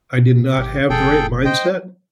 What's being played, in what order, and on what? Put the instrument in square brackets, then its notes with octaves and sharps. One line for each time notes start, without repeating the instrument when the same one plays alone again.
[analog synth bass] B2
[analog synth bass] G#1 [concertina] G4
[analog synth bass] F1 [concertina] G#4 A4 G5
[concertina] C5 D#5 G5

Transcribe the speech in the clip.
I did not have the right mindset.